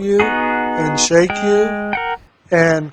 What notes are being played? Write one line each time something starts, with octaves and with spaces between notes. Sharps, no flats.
B3 D#4 F#4 G#4
G#3 G5
A#4 F#5 G5